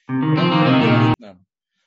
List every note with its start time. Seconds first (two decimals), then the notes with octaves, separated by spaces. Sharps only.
0.09 C3
0.23 D#3
0.37 F3 C4
0.52 D#3 A#3
0.62 A#2
0.66 C3 D#3
0.81 A#2 D#3